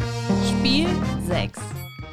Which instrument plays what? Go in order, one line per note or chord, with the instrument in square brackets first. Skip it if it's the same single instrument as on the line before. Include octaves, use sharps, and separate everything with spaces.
[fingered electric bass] D#1 G3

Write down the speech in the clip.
Spiel 6.